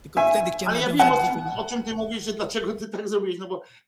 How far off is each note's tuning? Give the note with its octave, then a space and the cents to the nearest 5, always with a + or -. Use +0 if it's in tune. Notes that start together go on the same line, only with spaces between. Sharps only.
E5 +20 G#5 +0 C#6 -30
F#5 +20 A5 -40